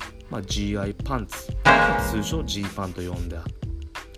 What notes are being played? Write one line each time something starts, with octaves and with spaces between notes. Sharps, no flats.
E3 G#3 A#3 C#4 C5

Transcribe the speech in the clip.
まあ、GI パンツ、まあ、通称 G パンと呼んだ